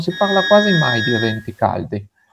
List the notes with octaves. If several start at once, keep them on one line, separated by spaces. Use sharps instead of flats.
G#6 A#6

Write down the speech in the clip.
si parla quasi mai di eventi caldi.